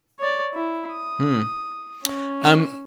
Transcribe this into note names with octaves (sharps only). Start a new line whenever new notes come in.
C#5 D5
E4
D#6
C#4